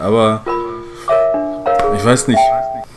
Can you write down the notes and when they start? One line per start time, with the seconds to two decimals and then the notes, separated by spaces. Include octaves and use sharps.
0.46 F4 A#4 B5
1.08 A#4 C#5 E5 D6
1.34 D4
1.66 A#4 C#5 F5 A#5
1.84 G#4
2.34 E5 G5